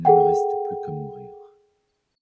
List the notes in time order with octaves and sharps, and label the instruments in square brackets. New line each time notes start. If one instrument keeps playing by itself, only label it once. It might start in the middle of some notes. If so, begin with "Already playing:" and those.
[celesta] G#4 A4 F#5 G5